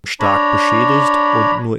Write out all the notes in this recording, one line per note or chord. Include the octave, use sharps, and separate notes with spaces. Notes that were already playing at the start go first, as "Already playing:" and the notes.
D4 C#5 A#5 B5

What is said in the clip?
stark beschädigt und nur